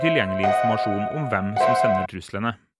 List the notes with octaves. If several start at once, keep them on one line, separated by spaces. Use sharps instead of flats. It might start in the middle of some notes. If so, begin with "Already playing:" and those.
Already playing: C5 E5
D#5 F#5
F#5
C5 E5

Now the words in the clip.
tilgjengelig informasjon om hvem som sender truslene.